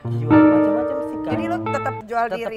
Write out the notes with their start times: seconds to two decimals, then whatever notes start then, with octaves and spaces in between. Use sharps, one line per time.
0.05 A#2
0.31 D#4 A4 A#4 D5
1.31 A2
1.66 A4